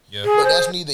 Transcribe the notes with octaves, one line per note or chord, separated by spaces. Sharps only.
G#4
C5